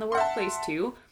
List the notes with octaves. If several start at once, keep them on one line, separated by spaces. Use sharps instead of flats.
E5 F#5 A5 C6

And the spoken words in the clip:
the workplace too